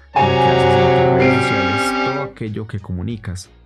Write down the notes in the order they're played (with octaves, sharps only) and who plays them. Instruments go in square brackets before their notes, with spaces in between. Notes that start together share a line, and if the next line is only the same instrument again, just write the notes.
[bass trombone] C3 [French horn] F#3 [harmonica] C#5 D5 A#5 [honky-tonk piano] G#5
[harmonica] G3 C#4 [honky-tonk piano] C4 C7 D7